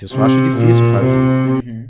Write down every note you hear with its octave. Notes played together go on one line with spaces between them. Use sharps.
C3
A#2
C3